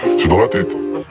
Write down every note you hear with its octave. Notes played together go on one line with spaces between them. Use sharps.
D4 F4 G4 G#4 C5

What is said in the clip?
c'est dans la tête.